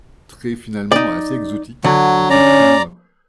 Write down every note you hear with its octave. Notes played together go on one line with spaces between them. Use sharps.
D#4 D5
D3 F#3
C#4 D5 A#5